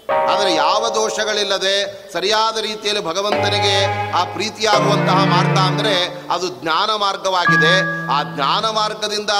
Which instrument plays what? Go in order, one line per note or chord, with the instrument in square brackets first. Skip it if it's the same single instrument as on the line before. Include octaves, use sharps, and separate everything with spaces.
[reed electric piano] C#5 D#5 G5 A#5
[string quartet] G#2 G#3 G#4 [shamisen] D3
[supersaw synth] D3 D4 [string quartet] F3 G3 A#3 [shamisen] C5 D#5 E5
[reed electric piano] E3 D6 G#6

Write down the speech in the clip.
ಆದರೆ ಯಾವ ದೋಷಗಳಿಲ್ಲದೆ ಸರಿಯಾದ ರೀತಿಯಲ್ಲಿ ಭಗವಂತನಿಗೆ ಆ ಪ್ರೀತಿಯಾಗುವಂತಹ ಮಾರ್ಗ ಅಂದರೆ ಅದು ಜ್ಞಾನ ಮಾರ್ಗವಾಗಿದೆ. ಆ ಜ್ಞಾನ ಮಾರ್ಗದಿಂದ